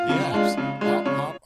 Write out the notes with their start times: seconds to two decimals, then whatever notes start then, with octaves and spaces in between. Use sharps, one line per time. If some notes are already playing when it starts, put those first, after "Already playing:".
Already playing: F4 F5
0.09 C#3
0.34 G#3 D4 F4
0.58 C#3
0.81 G#3 D4 F4
1.05 C#3 C#5